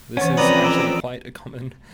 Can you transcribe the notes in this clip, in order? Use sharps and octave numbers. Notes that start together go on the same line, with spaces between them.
E3 C#4 C5 F#5
F2 B4 D5 A#5 D#6
A#5 B5 D6 E6